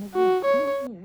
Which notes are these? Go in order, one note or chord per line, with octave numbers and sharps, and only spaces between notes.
F#4
C#5